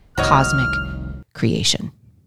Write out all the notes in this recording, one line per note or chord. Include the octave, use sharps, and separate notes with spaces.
F1 C2 D#3 F#4 C#5 D#5 F6